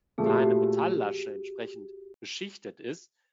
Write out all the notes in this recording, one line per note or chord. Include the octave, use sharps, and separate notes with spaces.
A#2 F3 A3 G#4
G4
F#4
G4